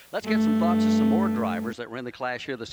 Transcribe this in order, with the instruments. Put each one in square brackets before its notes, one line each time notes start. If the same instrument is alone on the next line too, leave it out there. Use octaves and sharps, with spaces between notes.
[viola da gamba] G2 A3